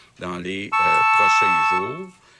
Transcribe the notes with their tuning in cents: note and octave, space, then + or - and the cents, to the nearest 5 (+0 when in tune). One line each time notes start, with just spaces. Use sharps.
A5 +0 C#6 +0 E6 +0